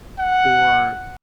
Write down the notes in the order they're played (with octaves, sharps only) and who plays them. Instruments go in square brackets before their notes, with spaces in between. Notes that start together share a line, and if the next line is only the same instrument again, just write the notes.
[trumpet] F#5